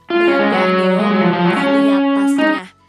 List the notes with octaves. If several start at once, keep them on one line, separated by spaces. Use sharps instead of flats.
F4
C#4
G#3
F#3
G#3
F#3
F3
F3
F#3
C#4
D#4